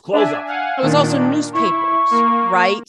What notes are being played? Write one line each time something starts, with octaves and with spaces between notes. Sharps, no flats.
D4 E5 G#5
F5 F#5 G#5
A#2 D#3 D4
E4 C#6
A#3